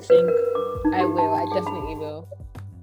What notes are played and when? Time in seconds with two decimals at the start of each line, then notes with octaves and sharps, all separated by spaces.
0.10 B4
0.28 A#4
0.55 D6
0.85 D#4
1.01 G4
1.18 A5
1.52 G#4
1.67 B5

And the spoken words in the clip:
think. I will. I definitely will.